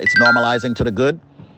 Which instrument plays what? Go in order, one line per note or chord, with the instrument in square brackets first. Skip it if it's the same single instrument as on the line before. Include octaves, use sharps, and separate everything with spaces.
[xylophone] B6
G6
F6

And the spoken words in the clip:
It's normalizing to the good.